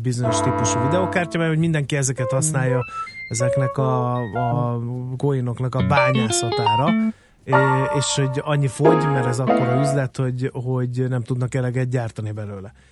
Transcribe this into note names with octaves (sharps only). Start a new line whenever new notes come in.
G2 A3 E4
C5
D#3
B4
E6
C7
C#5
A3
A#6
F5
D3
F#2
D5
A3
F4
G#4
A#5
A3
D5 A5 A#5 C#6 F6 A#6
A#3 C4 D#4 F4 G#4 A#4
A3 B3 E4 D#5 F5